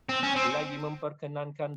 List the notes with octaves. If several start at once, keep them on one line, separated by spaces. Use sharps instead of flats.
C4
C#4
C4